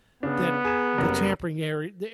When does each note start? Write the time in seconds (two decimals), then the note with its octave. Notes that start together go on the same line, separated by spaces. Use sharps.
0.23 C#3 B3 D4
0.65 G#4 A#5 E7
0.98 F#1 G3 A#4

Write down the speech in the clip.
that the tampering era,